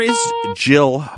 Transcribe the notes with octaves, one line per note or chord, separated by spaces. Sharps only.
A#4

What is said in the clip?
is Jill